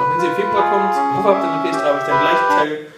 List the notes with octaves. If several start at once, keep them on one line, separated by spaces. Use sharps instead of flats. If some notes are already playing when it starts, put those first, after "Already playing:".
Already playing: B4
F4
G#4
C#4
E5
G4
B4
D4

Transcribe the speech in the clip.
Auch wenn sie im Februar kommt, hoffe, habt ihr eine PS3, weil ich dann gleich Teil